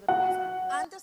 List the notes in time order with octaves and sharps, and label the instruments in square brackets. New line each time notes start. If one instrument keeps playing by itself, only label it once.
[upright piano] F#4 F#5